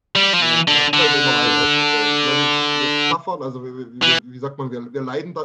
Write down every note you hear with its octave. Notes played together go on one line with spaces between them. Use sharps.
G3
F3
E3
D3
D3
E3